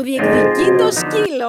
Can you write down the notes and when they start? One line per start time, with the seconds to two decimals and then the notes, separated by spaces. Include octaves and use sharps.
0.19 G#2 F3 G#3 C4 F4
0.58 B2
0.97 D3 F3 B3 D#4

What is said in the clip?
διεκδικεί το σκύλο